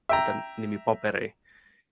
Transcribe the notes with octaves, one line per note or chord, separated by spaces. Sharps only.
E5 G5 A#5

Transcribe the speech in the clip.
että nimi paperi.